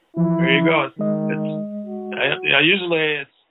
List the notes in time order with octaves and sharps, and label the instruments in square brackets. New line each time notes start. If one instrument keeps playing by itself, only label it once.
[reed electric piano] E3 F3 [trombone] E4
[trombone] D#3 [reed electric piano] G#3 D#5
[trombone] F#4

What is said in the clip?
there you go. It's I, I usually it's